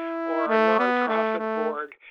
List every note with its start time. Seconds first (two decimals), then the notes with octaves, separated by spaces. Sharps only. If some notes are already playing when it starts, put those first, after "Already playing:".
Already playing: E4
0.48 A3
0.79 B3
1.08 A3
1.39 A3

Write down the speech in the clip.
or a nonprofit board